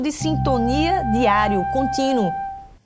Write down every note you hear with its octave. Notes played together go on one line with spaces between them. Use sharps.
C2 G5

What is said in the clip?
de sintonia diário, contínuo